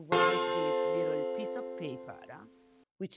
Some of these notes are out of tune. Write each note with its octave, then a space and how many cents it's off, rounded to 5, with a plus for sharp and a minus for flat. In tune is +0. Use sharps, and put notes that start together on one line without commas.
C4 +0 F4 +25 A4 +0